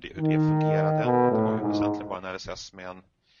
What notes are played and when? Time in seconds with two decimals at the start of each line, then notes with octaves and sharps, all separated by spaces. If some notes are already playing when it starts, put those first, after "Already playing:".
0.17 D#3
1.03 B2
1.31 A2
1.60 G#2